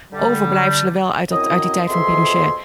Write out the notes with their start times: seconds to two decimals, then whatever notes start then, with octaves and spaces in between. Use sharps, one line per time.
0.12 D3 G3
1.31 F#2 F#3 C4 E4 D#5
1.88 F2 B2 G#4 E5 C6